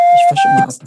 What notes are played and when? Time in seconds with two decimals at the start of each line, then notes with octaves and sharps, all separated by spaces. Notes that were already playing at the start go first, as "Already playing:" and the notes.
Already playing: F5
0.36 G5